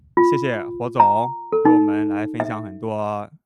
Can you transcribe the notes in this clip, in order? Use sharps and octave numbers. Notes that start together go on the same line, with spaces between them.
F4
A#5
A4
D#4
E5